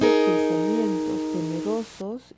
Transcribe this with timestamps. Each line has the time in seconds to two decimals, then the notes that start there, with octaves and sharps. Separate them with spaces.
0.01 D#4 G#4 A#4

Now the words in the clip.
los pensamientos temerosos